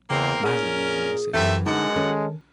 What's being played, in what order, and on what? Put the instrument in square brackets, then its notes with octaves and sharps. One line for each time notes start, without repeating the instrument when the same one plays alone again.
[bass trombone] E2 [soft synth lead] C#3 [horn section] A#3 C4 A#4
[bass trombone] A#2 [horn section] C#4 A#4 [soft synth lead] G#4
[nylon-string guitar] F#2 E3 [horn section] C3 A3 E5
[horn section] F#2 B2 F#5 [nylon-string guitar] D3 [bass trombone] G#3 [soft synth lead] D#4
[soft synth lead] D#3 [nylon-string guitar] C#4 A4